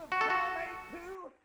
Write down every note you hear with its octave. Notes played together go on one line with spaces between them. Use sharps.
F#4
A4
F#4